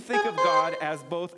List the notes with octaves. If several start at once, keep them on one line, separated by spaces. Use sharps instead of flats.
G#4
C5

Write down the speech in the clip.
think of God as both